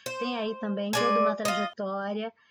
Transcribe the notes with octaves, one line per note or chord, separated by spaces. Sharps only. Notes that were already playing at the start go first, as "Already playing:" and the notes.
C5
G#3 D5 G#5
F4 D#5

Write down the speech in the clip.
tem aí também toda uma trajetória